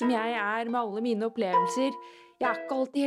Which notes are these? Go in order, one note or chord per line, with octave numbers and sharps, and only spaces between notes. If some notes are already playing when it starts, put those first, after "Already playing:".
D#4 E4 A#4 B5
G5
F4 A#4 B5
E4 B4 E5